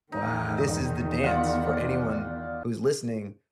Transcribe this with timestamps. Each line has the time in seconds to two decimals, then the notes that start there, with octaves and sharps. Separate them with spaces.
0.12 E2 D#3 D#4
1.24 F4 D5 F#5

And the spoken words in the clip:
wow. This is the dance for anyone who's listening.